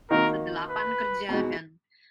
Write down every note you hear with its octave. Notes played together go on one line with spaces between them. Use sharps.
D#3 A#3 D#4 F#4 A#4
B4
B2 G#3 D#4 F#4